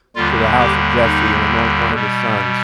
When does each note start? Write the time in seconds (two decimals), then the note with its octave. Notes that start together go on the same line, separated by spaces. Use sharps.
0.15 D#2 D3 G3 F4
0.59 G4
1.04 D#4
1.93 B2 G3